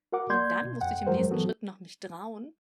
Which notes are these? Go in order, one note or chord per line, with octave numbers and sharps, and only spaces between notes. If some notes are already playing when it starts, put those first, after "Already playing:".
F#4 A#4 F#5 D6
A#3 D5 C6 G6 G#6
B2
F2 F#5 G5
G2 F3 F#3 G#3 A#4 C5
E3 F#3 B3 F#4 A4